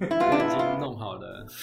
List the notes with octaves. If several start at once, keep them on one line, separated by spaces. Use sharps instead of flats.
E4
G#2 G#3 B3 F4
D4
E4
F4